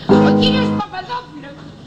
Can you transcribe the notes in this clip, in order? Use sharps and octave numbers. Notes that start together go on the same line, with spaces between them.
G#2 D#3 G#3 B3